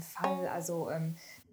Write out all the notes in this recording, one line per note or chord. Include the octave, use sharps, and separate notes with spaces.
C#4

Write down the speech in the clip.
Fall. Also ähm,